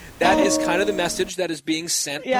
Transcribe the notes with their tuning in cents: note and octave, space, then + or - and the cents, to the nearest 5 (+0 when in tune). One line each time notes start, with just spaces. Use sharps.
A#3 -5 D#4 +0 C#5 +0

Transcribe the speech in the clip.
that is kind of the message that is being sent, Yeah.